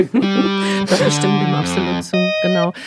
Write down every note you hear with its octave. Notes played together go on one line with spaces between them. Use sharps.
G3
D3
F2
D#5